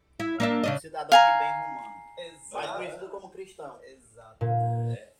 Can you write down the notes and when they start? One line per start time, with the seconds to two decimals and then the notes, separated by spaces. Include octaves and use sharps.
0.20 E4
0.40 A#3 D4 E5
0.64 C#3 D4 D#5
1.12 F5 G#5 A#5
4.41 A#2